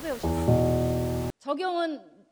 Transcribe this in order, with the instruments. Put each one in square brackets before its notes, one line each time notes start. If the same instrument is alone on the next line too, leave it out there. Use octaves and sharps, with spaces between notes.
[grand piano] E2
B2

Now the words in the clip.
배우셨어요? 적용은